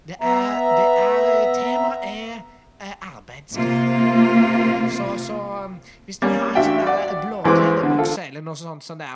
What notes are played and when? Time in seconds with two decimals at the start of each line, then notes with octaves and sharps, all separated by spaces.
0.21 B3 E5 A#5
3.53 C3 A#3 F4
6.22 G3 A#3 C#4
6.55 A1 D4 F#4 E5 F5 G5
6.87 D5 F#5
7.44 A1 E3 G#3 C4 D6
7.83 D3
7.99 F4 A4